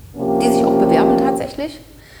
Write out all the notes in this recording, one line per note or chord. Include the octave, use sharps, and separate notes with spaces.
C3 F3 A#3 C#4 G4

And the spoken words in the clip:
die sich auch bewerben tatsächlich.